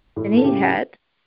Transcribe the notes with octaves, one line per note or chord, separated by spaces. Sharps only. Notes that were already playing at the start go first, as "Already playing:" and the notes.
A2
A4
C#3 G4